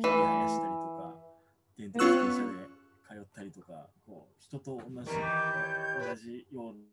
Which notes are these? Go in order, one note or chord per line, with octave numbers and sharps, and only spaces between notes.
E3
C#4 F4 C#6 E6 F#6
D#3 E3 G3 A#4 A#5
D6 G6
C#5
A2 B4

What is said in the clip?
ひげ生やしたりとか電動自転車で通ったりとか、こう人と同じな同じよう